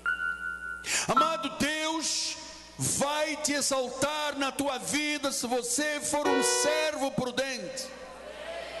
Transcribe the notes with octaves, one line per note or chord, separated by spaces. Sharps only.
F6 F#6
C6 E6
F#4 A#4 B4